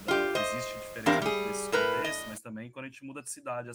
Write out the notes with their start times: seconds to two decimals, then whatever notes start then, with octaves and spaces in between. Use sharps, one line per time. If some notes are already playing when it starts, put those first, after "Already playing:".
0.08 F4 G4
0.35 C5 D#5
1.06 E2 C4 D4 G4 A#4 F5
1.22 G3 G#4
1.72 A2 A#4 B4
2.04 D#5